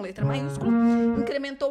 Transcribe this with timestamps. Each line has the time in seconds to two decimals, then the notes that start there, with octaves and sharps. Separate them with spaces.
0.20 C#3
0.64 A#3